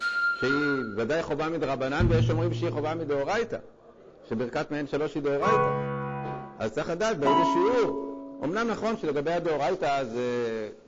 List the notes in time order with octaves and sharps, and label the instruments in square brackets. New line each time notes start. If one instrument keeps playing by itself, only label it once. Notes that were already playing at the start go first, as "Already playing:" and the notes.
[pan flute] F6
[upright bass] A#2 D4
[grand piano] C#2 B4 C#6
[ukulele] C#4 E5 A#5 B5